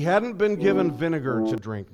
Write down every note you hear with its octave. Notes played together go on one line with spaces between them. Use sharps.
D3 B3 D4 F#4
A2 A3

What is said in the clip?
hadn't been given vinegar to drink,